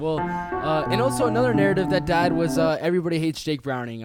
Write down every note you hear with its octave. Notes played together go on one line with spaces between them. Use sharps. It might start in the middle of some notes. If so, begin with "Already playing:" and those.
F3
F#4
B2
D#4
D3
D3
C3
C#4